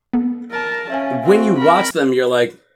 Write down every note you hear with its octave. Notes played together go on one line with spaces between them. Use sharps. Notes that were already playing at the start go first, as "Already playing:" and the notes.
B3 A4
A#4 A5
C#4 E5 F5 G#5
C4 F#4
C4 A#4 B5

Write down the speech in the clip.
when you watch them you're like